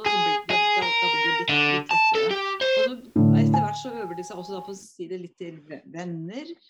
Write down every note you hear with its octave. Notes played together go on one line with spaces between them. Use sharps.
G#4
G#4
A#4
D3
A5
A4
G4
C5
A2 D3
G#5